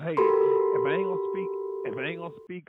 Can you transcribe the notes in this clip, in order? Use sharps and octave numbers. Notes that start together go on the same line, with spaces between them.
F#4 G4 A4 A#4 B5 C6